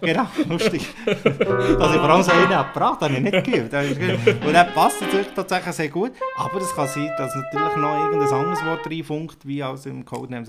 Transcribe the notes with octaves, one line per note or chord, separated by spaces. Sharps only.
B2 G3
F3 A3 E4
F3 A#3 C#4
A#2
F#3 A3 C4 C#4
G#4
C4 D4 D#4 F#4 G4
C5
E5
G#4
A#4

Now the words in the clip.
Genau, lustig. dass ich vor allem so einen gebracht habe, ich nicht geübt. Und der passt natürlich tatsächlich sehr gut. Aber es kann sein, dass natürlich noch irgendein anderes Wort reinfunkt, wie aus im Codenames